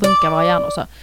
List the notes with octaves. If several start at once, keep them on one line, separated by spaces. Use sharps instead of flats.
D5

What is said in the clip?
funkar våra hjärnor. Så,